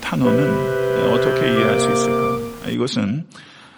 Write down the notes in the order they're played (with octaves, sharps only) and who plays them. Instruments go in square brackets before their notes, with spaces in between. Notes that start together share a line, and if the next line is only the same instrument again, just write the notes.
[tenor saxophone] C3 [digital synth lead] B4
[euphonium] A#3 [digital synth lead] D6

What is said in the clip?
탄원은 어떻게 이해할 수 있을까? 이것은